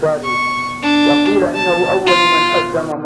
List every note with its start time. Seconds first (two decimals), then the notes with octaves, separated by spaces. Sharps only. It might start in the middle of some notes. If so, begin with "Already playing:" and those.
0.24 C#6
0.82 D4
1.55 A5
2.06 F4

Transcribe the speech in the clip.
طالب وقيل إنه أول من أسلم